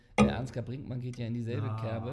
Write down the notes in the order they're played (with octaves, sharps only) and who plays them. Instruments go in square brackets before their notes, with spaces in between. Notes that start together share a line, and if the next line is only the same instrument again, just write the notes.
[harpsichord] C#2 D#6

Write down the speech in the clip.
Äh, Ansgar Brinkmann geht ja in dieselbe Kerbe.